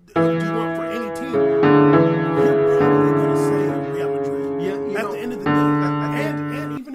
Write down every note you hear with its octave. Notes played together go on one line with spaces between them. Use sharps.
E3
C#3
D3
E3
C#3
D3
C#3
D3